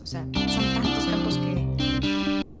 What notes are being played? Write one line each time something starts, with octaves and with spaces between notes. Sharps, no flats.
C3
C2 D4
D4
C3 C4
C2 D4
F3
C3
C2
C4 D4
G3 D4
D4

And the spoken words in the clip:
O sea, son tantos campos que... Claro.